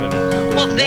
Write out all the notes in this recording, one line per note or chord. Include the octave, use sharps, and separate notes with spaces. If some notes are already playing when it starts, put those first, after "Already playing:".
Already playing: C#3
F#2
F#3
F#2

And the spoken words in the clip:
and we'll go Well, from there.